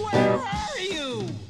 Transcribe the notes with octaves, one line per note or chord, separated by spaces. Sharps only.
B2 G3 B3 D#4